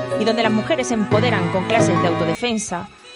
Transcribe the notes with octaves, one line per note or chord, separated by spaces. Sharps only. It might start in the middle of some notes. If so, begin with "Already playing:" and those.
Already playing: B2 C#5 D#5
C#5
B2
A2 E3
E5
A2 E3 D#5
C#6